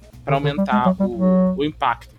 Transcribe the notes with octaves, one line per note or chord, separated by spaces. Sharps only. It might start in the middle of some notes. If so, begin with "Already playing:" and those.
D3
D3
G3
G#3
F#3
G3
F#3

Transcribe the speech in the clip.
para aumentar o, o impacto.